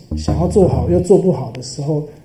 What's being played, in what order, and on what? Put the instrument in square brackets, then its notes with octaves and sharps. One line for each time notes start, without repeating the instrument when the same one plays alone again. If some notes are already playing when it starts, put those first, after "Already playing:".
[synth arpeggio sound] D#2
D#2 G#2
[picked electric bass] E2 A2 F3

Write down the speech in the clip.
想要做好又做不好的时候，